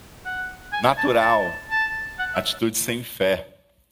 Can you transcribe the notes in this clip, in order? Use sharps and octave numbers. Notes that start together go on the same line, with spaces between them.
F#5
G#5
A5
A5
A5
F#5
E5